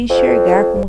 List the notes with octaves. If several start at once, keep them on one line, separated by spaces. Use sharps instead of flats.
F2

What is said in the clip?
enxergar como